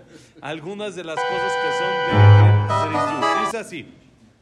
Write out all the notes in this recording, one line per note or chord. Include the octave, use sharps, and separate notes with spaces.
B4 F#5 G5
G#2
G3 D#5 E5
B3 D4 D#5
A5
E4 G#4 D5 B5
G4 D6